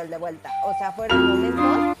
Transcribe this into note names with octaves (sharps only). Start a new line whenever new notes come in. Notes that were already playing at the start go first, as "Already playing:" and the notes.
G5
F2 F#4 F6 F7
D4 F4 D#6